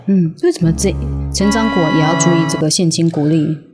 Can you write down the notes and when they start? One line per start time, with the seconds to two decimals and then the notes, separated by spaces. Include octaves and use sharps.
0.61 C#2
1.42 C#4 B5
2.01 D3 E3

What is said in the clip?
嗯，为什么这成长股也要注意这个现金股利？